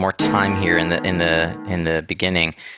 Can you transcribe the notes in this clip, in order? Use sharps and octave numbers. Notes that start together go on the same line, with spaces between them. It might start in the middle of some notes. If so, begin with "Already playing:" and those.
D#3 A3 B3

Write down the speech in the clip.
more time here in the in the in the beginning